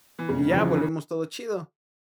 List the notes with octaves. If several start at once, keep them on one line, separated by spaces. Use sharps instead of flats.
E3
F1 C#3
E2 C#3 E3 F3
E3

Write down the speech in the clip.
y ya volvemos todo chido.